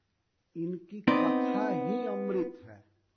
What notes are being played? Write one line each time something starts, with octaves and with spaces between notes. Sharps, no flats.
B3 C4 D#4 D5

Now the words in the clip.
इनकी कथा ही अमृत है।